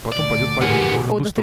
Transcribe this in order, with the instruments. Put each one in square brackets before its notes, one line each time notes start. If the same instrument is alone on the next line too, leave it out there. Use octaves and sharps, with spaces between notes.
[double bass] D2 A#2 [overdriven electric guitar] D5
[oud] E2 G#2 G4 [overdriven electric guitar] A#3 B3